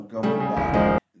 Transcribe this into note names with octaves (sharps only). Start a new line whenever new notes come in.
C#3 G3 A3
C#3
E1
D#3 F3 G#3